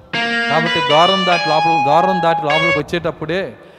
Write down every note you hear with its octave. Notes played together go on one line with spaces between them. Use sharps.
A#3
B4
D5
G#5
C#5